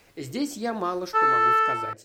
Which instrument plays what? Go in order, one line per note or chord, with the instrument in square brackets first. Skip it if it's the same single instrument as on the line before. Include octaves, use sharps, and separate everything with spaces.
[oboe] A4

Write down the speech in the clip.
Здесь я мало что могу сказать.